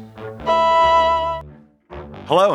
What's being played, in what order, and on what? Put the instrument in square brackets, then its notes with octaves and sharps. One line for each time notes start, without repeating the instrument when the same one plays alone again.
[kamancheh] E5 B5